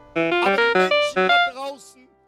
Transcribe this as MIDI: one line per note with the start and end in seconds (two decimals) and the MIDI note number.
0.16 0.27 52
0.31 0.41 65
0.46 0.56 55
0.58 0.74 70
0.75 0.85 54
0.91 1.07 74
1.16 1.29 54
1.29 1.44 77